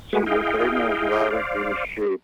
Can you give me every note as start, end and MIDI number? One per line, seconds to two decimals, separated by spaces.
0.13 0.24 56
0.13 0.24 57
0.13 0.24 66
0.13 0.24 68
0.13 0.24 71
0.26 1.29 64
0.26 1.29 68
0.26 1.29 75
0.26 1.29 77
0.26 1.29 79
1.30 1.85 72
1.30 1.85 74
1.30 1.85 77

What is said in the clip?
si le queremos dar ese